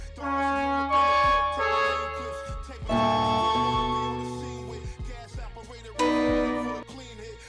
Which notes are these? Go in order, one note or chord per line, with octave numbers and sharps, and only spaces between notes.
C#4
D5 G#5 C#6
G#4 A4 C#5
G2 A#2 A4 E5 C#6
B2
B3 D#4 B4 D5